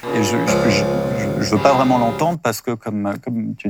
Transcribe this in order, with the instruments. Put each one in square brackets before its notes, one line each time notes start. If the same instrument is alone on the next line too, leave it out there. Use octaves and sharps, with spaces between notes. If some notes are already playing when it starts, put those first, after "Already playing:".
[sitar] A#2 C#3
[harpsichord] C#2 F3
[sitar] C#3 F#3 G3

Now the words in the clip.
Et je, je, je, je je veux pas vraiment l'entendre parce que, comme, comme tu